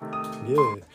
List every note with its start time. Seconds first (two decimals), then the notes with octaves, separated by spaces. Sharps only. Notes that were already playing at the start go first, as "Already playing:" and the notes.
Already playing: C3 D#3 A3
0.13 D#6
0.58 C6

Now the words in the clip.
yeah.